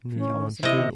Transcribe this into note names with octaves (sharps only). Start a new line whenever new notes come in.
C#4
C3 E4 D#5